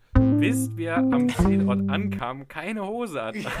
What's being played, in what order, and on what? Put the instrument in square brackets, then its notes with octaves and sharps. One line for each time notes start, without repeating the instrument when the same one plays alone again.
[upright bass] A2 [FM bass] C4
[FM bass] D4
C4
C4
B3
[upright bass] A2 [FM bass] F3
[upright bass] G2 [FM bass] G3